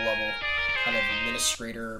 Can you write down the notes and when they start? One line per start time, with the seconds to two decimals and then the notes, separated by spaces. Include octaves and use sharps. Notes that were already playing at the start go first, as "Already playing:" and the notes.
Already playing: A#4 G#5
0.42 G#4 D5
0.59 A#4
0.69 A#4
0.76 G#4 C5
0.93 G4
1.10 D#4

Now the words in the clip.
level kind of administrator,